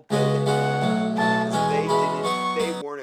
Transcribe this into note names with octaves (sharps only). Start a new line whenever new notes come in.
C#2 C#3 G#3 B3 F#4 D#5
C#2 C#3 G#3 B3 F#4 F#5
B1 A2 F#3
B1 A2 F#3 A5
E2 B2 G#3 C#4 G#5
E2 B2 G#3 C#4 B5
F#3 B3 D#4 C#6
F#3 B3 D#4